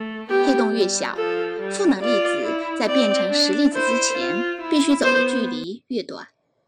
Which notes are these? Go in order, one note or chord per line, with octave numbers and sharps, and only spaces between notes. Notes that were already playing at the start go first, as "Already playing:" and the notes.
Already playing: A3
B3 G4
G3
F3 A4
G3
F4 D5
E4
C4 D5
D4
E4 C5
F4
E4
B3 C5